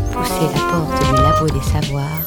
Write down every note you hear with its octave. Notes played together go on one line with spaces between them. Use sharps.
B3
F#3
F4
C4
D#5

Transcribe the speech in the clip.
poussez la porte du labo des savoirs